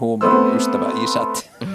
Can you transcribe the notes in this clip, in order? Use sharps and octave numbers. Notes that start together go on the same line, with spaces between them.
A3 B3 C4 C5 E6